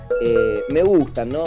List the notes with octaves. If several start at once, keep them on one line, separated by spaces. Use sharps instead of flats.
B4
B4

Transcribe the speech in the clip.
eh, me gustan, ¿no?